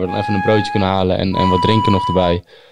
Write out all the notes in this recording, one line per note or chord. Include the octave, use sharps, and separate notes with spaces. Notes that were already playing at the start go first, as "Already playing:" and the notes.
G#5
B5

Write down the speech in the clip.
we dan even een broodje kunnen halen en, en wat drinken nog erbij.